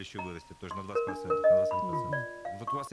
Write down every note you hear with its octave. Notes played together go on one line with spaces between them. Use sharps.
A#5
C6
A#4
D4
A#4
D#5
B5
F4
D5
F5
C#6